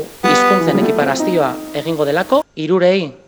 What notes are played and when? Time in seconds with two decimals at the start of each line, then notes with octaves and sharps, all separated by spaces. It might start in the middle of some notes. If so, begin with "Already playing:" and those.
0.24 G3 B3
0.60 E3
0.67 F#3
0.75 G3
0.81 A3
1.00 C4
1.20 D#4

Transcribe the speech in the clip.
hizkuntzen ekiparazioa egingo delako, hirurei